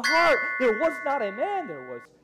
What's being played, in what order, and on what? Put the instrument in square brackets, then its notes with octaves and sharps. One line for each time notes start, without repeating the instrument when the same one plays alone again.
[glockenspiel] C#6 F#6 G#6 A6 B6 C7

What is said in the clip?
heart. There was not a man, there was